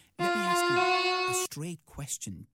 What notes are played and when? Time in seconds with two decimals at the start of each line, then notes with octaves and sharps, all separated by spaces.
0.20 F4
0.48 F4
0.76 F#4